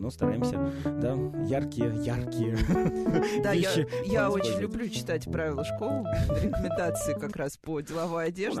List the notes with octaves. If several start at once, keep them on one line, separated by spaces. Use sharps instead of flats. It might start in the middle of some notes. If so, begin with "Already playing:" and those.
Already playing: E2
D3 B3
B3
E2 C#4
D3 D4
F#4
D3
E4
E2 C#4
D4
B2 D4
B2
E4
A3
A3 F#4
A3 E4
F#4
G#4
B2
B2 A4
B4
E2
B4
C#5
F#3
D5
A3
B2
E2
G#2 E5
E5
G#2
E5
G#2
D5
G#2 E5
E5
D5
G#2
E5
D5
G#3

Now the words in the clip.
но стараемся, да, яркие, яркие Да, я, я очень люблю читать правила школы, рекомендации как раз по деловой одежде.